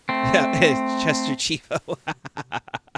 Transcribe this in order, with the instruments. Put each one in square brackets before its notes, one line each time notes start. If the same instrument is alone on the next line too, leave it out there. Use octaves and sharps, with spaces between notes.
[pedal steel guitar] A3 C4